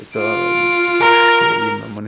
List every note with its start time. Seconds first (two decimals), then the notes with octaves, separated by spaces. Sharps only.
0.15 F4 D7
1.00 A#4